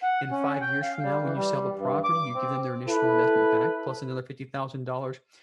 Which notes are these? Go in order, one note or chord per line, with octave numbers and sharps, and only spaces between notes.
F#5
C#4
G5
F5
G3
E3
G3
G2
D6
C4
E4 A4 B4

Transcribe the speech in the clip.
and five years from now when you sell the property you give them their initial investment back plus another $50000